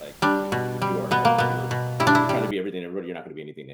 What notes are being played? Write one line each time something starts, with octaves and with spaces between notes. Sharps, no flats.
G3 D4
B2
G3
B2 B3
A#3
B2 B3
B2
G3 E4
D4
E4
G3